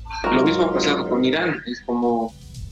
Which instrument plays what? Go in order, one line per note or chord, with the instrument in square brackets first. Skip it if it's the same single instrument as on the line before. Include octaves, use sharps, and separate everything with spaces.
[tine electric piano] G#2 A#4 D#5 [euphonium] F#3 [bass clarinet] F4 [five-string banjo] F#4 A#5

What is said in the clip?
Lo mismo ha pasado con Irán, es como